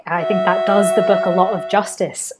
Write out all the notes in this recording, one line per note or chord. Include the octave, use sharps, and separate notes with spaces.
F#4 E5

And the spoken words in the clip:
I think that does the book a lot of justice.